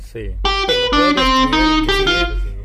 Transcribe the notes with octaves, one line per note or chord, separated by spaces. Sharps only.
G4
B4
D4
C4
D#4
G4
F4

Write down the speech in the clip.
Sí. Te lo puede destruir el que sigue. que sigue.